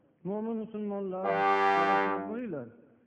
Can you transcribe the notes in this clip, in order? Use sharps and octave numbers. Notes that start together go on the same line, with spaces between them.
G2 G4